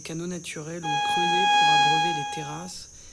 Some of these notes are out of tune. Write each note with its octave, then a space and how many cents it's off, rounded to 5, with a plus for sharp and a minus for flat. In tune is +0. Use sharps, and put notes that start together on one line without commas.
G#5 -10